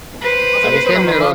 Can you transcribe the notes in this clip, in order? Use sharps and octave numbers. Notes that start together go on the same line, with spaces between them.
B4 C5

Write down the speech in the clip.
No, me Al género.